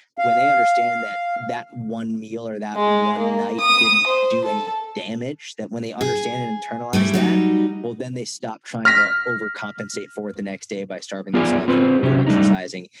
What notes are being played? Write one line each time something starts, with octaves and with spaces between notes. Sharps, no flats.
F5
G#3
A#3
D#6
C5
A4
G#4
G3 A3 E4
F#3 G3 D#4
F6 A#6 B6
B3 F4 G#4 D5 G#5
C4 F4 B4 C5
C3 F#3 C4 C#4 G4
G3 A3 D4 D#4